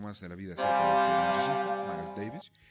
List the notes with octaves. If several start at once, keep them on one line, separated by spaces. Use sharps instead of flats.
C3 G3 C5 D5 F5 G#5